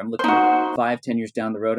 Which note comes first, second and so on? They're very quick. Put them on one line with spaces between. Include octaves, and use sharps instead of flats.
C5 D#4 F#4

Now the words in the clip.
I'm looking five, ten years down the road.